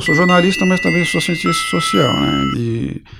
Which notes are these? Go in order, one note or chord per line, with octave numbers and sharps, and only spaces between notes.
B6
F7
E7
C7
E6
F#7